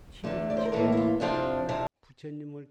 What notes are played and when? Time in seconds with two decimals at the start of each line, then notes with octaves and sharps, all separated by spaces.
0.24 E2 D3 A3
0.50 D5
0.57 C5
0.65 A#4
0.72 A2 E3 A#3 A4
0.92 E4
0.97 F4
1.20 F2 C3 F3 C4 D4
1.69 C3 F3